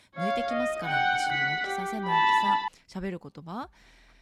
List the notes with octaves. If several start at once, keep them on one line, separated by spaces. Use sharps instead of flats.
C#5 F5
D#5
F#5 G5
F#5 B6
G4
A5 B5